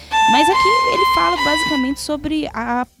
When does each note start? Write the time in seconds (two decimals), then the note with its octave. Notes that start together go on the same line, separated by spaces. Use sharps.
0.11 A5
0.53 C6
0.96 C6
1.37 B5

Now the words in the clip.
Mas aqui ele fala basicamente sobre a